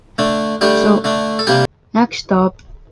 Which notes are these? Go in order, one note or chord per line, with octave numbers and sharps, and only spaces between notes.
D3 A3 D4
D3 G3 A3 D4 G4
D3 A3 D4
A4
C3 G3 A#3 D4 G4